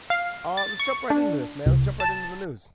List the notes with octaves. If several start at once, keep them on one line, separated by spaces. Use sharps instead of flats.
F5
A6
C#6
D4
C2
A5